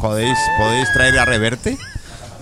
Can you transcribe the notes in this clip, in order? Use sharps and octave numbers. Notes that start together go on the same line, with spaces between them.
A5
G#6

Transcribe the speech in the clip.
¿Podéis, ¿Podéis traer a Reverte?